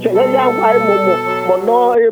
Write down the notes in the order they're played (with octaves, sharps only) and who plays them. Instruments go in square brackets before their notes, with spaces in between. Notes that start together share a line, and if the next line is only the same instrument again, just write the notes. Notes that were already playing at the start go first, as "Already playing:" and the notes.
Already playing: [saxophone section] B2
G3 A4
G3
B2
B2
F#3
F#3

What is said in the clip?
j'ai envoyé mon, mon, nom et